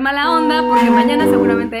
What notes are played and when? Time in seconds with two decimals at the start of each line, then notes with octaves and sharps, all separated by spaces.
0.25 B3 A#5
0.77 A#3
1.20 G2 D#4